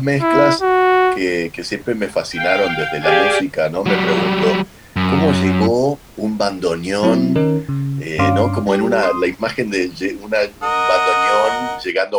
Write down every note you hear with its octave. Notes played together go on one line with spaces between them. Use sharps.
E4
F#4
F5 G5
G4 G#4 D5 F5 G5 G#5
F#3 G3
F#2
F#3 C4 E4
D#3 C#4 D#4 A#4
C#3
G2 C#4 D4 F5 C6 D6
G3 G4
C6 D#6
A#4 D#5 F#5 D#6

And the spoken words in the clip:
mezclas que, siempre me fascinaron desde la música, ¿no? Me pregunto, ¿cómo llegó un bandoneón, eh, ¿no? Como en una, la imagen de un bandoneón llegando